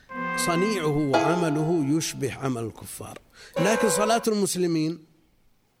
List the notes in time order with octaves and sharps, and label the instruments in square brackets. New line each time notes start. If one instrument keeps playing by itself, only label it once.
[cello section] F3 B3 G4 [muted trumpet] C5
[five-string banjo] E4 G#4 A4 F5
[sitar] F#2 C4 C#5 [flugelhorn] B4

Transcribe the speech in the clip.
صنيعه وعمله يشبه عمل الكفار. لكن صلاة المسلمين